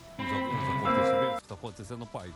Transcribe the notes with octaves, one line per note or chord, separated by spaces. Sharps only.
C4 B5
C#2 C3
A#3 C4 F5 E6